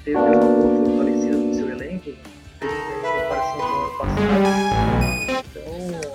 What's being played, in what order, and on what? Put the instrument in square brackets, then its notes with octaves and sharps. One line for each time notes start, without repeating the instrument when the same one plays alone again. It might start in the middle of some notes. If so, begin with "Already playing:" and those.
[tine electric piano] A#3 B3 D4 F#4
[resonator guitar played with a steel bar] D#3 A4 [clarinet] A#5
[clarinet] G#4
[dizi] B4 [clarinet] E5
[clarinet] G5 [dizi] C6
[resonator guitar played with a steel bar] B3 B4 [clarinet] E4
[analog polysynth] G1
G#3
G3
G#5
G#5
A1
B1
D#7
C4